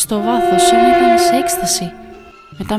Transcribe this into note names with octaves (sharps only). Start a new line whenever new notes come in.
F4 F#4